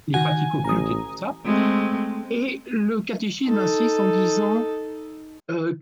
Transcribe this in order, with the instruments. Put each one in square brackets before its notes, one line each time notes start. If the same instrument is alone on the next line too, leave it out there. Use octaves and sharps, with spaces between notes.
[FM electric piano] D#3 F#4 F#5 [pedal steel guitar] G#5
[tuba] A1 [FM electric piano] A#5 D#6
[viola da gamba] G#3 A3 C4
[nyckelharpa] D#4 A4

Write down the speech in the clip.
les pratiques occultes et tout ça. Et le catéchisme insiste en disant euh,